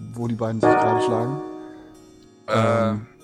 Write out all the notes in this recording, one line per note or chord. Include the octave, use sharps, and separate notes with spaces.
D#4 F#4 A#4 D5 D#5 G#5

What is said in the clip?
wo die beiden sich gerade schlagen. Ähm,